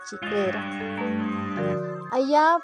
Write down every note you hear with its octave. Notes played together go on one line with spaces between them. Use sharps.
G#3 F4 D#5
G2
A4
A3 B4 A#5
D3 F3 F#4 A#4 D5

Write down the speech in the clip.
chiclera. Allá